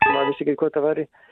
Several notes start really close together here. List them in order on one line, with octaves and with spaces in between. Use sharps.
A5 G#4 B4 B5